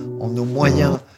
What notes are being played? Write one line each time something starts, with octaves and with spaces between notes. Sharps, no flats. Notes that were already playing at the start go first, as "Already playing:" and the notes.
Already playing: B2 D4
F2 D3 F#3 B3 D4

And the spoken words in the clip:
en nos moyens